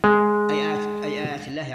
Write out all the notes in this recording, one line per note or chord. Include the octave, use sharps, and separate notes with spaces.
G#3